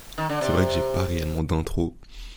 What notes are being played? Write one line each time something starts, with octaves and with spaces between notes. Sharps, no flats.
D#3
D3
C3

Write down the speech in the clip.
c'est vrai que j'ai pas réellement d'intro.